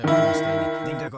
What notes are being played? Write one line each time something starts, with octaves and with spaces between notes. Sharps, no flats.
D#3 E4